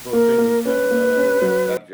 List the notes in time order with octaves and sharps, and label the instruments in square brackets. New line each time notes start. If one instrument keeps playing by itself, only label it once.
[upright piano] A#3 [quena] A#4
[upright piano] A#3
[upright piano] C#4 [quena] B4
[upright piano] A#3
C#4
F#3